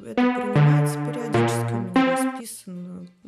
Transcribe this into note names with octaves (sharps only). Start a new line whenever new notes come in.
B3
D3
A#2
C4